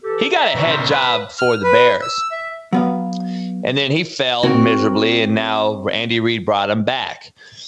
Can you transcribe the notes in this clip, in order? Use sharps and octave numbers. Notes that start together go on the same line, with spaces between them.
E3 G4 A4
D5 E5 A#5
E3 F#4
C#3 C5
B4
F6
B4
E6
E5
F#3 B3 F5
C4 F#4 A#4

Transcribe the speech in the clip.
he got a head job for the Bears. And then he failed miserably, and now Andy Reid brought him back.